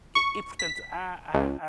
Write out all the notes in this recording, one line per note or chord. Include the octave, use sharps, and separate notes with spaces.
C#6
B6
C#2